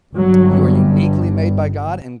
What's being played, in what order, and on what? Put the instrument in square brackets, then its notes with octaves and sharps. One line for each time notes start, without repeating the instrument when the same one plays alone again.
[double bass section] G1 G2 F#3